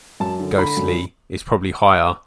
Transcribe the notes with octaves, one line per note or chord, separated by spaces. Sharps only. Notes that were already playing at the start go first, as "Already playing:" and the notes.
F#2 A5
D3
D3 B5
F#2